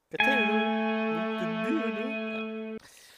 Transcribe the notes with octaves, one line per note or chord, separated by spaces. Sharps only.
A3 G#5